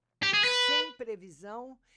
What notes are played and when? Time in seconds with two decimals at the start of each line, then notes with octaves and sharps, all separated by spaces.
0.23 G4
0.33 G#4
0.44 B4